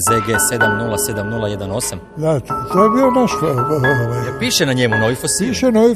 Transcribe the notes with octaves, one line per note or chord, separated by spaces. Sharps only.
E6
F#6
F#6
E6
D#6
C#6
B5
D#6
E6
G#6
G#6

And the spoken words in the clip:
ZG 707018? Da, to, to je bio naš... Ovaj, Ja piše na njemu novi fosil. Piše novi